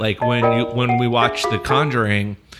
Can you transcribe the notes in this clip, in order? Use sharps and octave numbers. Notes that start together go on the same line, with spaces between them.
D#5 A5
E4 F4 A#4 D5 D#5 G5
F#5
D4 G#4 E5
F4 G#4 F5 D6
D4 D#4 A4 D6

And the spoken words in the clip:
Like when you when we watched The Conjuring,